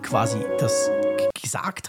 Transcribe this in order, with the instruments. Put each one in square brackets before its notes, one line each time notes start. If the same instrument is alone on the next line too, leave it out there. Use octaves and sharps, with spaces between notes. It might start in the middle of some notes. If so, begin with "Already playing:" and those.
Already playing: [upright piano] G#2 C#4
[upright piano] C#4 [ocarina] C#5
[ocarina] B4
B4
[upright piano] F#3 [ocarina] C#5
[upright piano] G#2